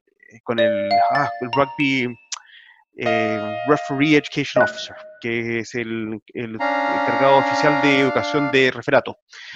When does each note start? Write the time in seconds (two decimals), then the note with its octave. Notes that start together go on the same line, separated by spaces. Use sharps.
0.58 D5
0.91 F5
1.15 A6
1.53 A#5
1.80 E7
3.06 D#5 F5
4.56 D#5 F#6
6.60 C#4 D4 F5 A#5